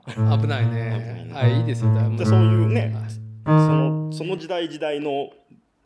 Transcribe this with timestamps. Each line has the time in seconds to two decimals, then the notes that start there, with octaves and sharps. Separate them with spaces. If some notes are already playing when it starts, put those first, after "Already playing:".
0.17 A2
0.58 A#2
1.40 A#2
1.81 A2
2.22 A2
3.46 D#3